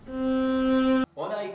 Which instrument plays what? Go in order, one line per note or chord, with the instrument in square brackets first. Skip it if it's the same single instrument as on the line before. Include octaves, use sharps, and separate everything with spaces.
[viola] C4